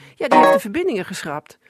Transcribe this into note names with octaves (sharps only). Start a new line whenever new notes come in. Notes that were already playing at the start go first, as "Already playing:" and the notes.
D#3 F#3
C#5